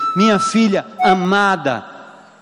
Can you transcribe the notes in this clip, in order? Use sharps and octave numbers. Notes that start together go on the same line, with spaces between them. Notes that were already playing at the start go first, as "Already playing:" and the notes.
Already playing: E6
F#5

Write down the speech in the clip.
Minha filha amada,